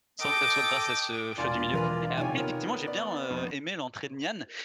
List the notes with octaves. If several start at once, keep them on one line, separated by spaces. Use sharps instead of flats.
A4 D#5 G5 D6
E1 D4 F4 D5 G#5
E3 A#4 B4
C3 D#3 F4 C#5 G5 G#5
B3 A#4
D5
F2